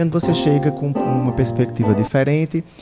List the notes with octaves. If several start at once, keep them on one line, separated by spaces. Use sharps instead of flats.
A#3 C4 F4 G4 A#4
B3 C4 D4 F4 G4 C5
G2 A#2
B3 D4 D#4 B4 E5 A5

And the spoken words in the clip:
onde você chega com uma perspectiva diferente,